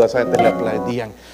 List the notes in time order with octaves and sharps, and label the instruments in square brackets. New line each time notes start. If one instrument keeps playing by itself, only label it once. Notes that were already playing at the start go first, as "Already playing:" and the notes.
[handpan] C4 D#5
F3 F#4
[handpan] F#3 C#4 [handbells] F5
[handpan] B4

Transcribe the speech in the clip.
le aplaudían.